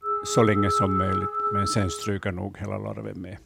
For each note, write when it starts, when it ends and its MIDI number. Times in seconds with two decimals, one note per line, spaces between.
0.02 2.05 68
0.02 2.05 88